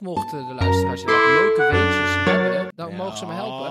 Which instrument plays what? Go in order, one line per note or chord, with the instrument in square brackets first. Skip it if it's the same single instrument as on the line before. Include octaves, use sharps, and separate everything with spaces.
[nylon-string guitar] A5
[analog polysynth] F#2 A#4 A#5
[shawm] E4 [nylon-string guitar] A4 [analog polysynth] C6 D6
[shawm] F#5
[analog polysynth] F#2 [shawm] D4
[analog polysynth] F#3 C#5 A6 [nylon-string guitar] A#4